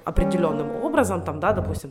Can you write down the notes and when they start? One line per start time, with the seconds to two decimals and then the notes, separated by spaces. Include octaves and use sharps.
0.16 G3 C#4
0.47 A#3
0.97 F#2
1.45 G1 F2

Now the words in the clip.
определенным образом, там, да, допустим,